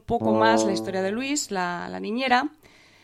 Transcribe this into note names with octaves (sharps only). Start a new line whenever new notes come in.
A2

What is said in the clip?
poco más la historia de Luis, la, niñera.